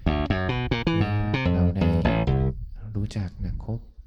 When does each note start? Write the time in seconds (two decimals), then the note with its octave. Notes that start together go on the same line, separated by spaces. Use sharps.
0.06 D2
0.30 F#2
0.49 B2
0.71 A#2
0.87 E3
1.00 G#2
1.34 C3
1.45 F2
1.81 E2
2.05 A1
2.27 C2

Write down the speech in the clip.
เมื่อเราได้รู้จักนะครบ